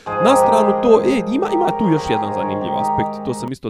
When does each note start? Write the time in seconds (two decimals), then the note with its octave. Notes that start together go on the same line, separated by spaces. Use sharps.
0.06 G#2 F3 G#4 C5
0.24 G4 A#4
0.43 D#4 G4
0.61 G#4 C5
1.43 G4 A#4
1.70 A#4 C#5
1.84 G#4 C5
1.97 G4 A#4
2.11 G#4 C5
2.25 G#2 D#3 A#4 C#5
2.42 G#4 C5
2.61 G4 A#4
2.79 D#4 G4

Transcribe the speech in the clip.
na stranu to, e, ima, ima tu još jedan zanimljiv aspekt i to sam isto